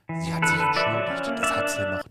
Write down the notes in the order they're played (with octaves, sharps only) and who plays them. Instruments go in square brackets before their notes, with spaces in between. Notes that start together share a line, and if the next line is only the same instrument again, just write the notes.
[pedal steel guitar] E3
E3
D3 A4 B4
D3 A4 B4
F3 D5 E5
F#3
C#4
A#3
D4 D5 E5
D4
D4